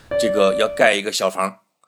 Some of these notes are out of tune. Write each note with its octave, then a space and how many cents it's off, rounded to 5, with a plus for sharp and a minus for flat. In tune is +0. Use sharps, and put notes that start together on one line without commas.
D5 -20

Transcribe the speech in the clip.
这个要盖一个小房，